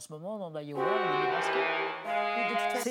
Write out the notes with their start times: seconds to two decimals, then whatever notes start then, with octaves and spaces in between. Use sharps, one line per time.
0.76 G#3 C4 F#4 G4
1.27 D#2 E3
2.05 G#3 F5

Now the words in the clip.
ce moment dans l'Iowa et le Nebraska. Oui, de toute façon.